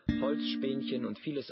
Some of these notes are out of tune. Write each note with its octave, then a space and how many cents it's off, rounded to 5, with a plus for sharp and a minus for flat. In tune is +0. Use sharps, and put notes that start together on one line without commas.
A#3 +0 D4 +10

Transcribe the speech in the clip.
Holzspähnchen und vieles